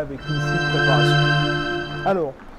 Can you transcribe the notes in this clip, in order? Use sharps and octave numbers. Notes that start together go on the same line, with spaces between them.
D3 F4 E6 G6